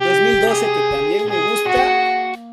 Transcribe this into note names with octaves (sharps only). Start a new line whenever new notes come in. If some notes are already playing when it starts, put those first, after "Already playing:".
Already playing: G4
G#4
G#4
F#4